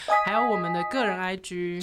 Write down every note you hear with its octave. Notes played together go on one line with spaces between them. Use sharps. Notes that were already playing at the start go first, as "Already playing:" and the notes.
D#5 G#5 D#6 B6